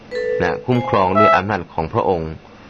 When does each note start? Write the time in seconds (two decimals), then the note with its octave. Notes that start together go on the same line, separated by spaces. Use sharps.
0.11 A4 B4
0.72 C5 G#5
1.15 E5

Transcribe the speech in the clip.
นะคุ้มครองด้วยอำนาจของพระองค์